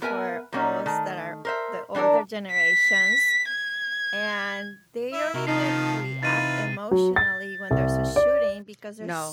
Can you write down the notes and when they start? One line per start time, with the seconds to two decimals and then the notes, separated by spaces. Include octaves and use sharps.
0.02 B3 A#4 B4 E5 G#5
0.52 A#2 G3 A#3 C#4 D#4
0.86 D#3 A3
1.45 A#4 C5 E5
1.95 E3 D4 G#4 A#4 D5
2.51 B6
3.50 G#6
5.13 E4 E5
5.34 C3 F#4 A#4
5.47 D#3 F3 D#4 A5 C7
6.23 E3 D#4 F4 B4 A6 D#7
6.91 F#3
7.16 A6
7.71 C2
8.16 D5